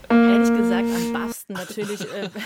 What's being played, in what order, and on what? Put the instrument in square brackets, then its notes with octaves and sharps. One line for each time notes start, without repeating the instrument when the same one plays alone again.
[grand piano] A#3